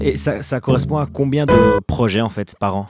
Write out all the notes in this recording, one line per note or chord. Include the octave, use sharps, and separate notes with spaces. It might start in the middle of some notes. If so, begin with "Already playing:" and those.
Already playing: D#2 C#3 G#3
E2 C#3 F#3 A3
G#1 F#2 E3 G#3 B4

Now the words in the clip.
Et ça, ça correspond à combien de projets en fait par an?